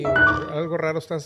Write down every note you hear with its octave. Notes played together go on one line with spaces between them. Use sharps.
E5
F#6
D6